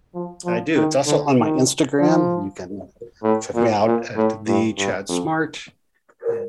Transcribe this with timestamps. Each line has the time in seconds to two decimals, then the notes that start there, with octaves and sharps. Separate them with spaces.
0.15 F3
0.45 F3
0.76 D#3
1.07 D3
1.38 D#3
2.00 F3
3.23 A2
3.55 A#2
3.85 A#2
4.17 A2
4.48 G2
4.78 G2
5.09 F2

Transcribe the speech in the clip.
I do. It's also on my Instagram. You can check me out at the Chad Smart.